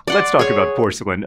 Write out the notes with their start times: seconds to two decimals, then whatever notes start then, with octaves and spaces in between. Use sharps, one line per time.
0.08 D5 F#5 C6
0.39 G#4 C#5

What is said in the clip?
Let's talk about porcelain.